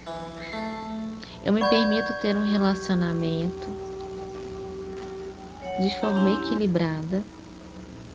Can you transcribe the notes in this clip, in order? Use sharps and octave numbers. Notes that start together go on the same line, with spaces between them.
E3
A3
D5 F#5 B5 C#6 G6 G#6
C#5 F#5
C#4 G4 A#5
D4 E4 G4 G#5 C6